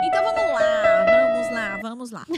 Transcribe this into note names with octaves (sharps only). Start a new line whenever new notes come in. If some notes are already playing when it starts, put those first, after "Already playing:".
Already playing: F#5
E5
E5
D#5
E5
E5